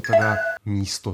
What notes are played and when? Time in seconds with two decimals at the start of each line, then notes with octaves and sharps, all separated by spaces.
0.04 G#6
0.13 E5
0.21 F#6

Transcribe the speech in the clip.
teda místo